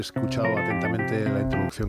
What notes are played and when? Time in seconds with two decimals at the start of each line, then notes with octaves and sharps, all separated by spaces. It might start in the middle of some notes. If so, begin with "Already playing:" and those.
0.16 C3
0.44 F3 A#4
0.57 A4
0.70 F2 G4
0.85 A4
0.99 C3 G4
1.26 C3
1.53 F3 G4